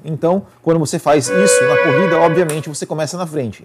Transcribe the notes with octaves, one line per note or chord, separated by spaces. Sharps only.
B4 C#5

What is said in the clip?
Então, quando você faz isso na corrida, obviamente você começa na frente.